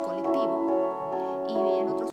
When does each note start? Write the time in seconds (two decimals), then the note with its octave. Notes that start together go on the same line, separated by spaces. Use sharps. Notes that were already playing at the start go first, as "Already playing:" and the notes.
Already playing: C#4 E4
0.24 F#3 A3 C#4 E4
0.67 F#3 C#4 A4 C#5
1.12 F#3 C#4 A4 C#5
1.55 F#3 A3 E4